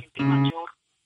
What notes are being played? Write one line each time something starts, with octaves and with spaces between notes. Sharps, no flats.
C#3